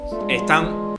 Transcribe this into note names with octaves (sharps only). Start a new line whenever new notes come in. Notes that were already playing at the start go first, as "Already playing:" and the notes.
Already playing: B3 D4
A3 F4
G#3
F#3
G#3 F4
B3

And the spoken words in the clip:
están